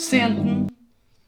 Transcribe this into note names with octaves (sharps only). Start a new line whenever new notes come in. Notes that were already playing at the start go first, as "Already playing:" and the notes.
Already playing: E4
G#1
G2 D#3 G3